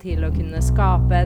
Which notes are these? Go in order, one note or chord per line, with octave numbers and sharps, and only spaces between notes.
D#1
B1